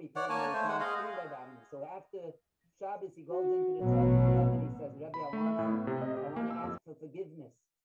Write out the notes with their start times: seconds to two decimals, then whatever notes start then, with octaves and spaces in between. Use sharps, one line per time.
0.16 C#5 D5 F#5
0.29 A#3 C#5 G#5 A5
0.53 A3 C5
0.68 G#3 F#5
0.80 G#4 D#5 F5
3.31 F#4
3.80 A1 B2 F#3
5.14 B5
5.33 A3
5.46 E5
5.59 A2
5.73 B3
5.87 C3
6.02 D#5
6.17 G4
6.36 A#3
6.51 E6
6.64 F2